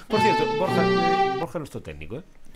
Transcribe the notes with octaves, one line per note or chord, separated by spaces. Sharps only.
B2 A3 A4
B2 F#3 A3 G4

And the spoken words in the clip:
Por cierto, Borja, Borja es nuestro técnico, ¿eh?